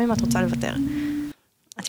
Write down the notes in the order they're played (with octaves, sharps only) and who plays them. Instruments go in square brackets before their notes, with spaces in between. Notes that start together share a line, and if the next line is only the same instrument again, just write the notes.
[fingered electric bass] A3
D2 C3 A#3
C#4
D4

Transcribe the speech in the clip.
אם את רוצה לוותר. את